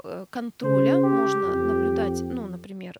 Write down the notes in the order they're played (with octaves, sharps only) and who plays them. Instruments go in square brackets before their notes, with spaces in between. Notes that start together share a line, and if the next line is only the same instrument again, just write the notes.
[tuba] C#3 [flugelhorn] C5
[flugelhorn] G4
[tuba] F2